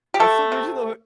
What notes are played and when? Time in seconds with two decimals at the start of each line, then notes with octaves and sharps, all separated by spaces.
0.14 G4
0.20 A3 A4
0.52 C3